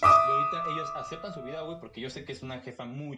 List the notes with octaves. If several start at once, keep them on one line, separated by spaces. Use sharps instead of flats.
E5 D6 D#6